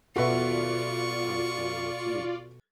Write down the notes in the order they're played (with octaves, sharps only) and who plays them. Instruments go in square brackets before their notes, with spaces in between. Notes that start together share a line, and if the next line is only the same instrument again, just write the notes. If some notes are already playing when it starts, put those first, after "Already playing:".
[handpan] B2 A4 [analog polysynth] F4 D5 [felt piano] F#4 B4 E5 [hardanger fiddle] C#6